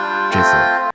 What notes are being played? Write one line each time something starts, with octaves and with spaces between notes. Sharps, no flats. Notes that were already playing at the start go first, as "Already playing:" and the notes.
Already playing: G3 D4 F4 G5
A3 C4 F4